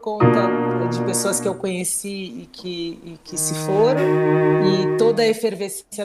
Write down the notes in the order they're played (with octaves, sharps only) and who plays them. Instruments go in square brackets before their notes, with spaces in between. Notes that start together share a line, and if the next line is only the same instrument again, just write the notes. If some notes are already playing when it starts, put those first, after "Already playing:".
[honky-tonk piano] B2 A#3 D4 F4 A#5 D#6
[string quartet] D#3
[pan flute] F#4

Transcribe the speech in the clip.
conta de pessoas que eu conheci e que, e que se foram, e toda a efervescência